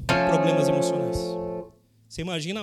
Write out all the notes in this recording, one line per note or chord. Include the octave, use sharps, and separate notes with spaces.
F3 A3 C#4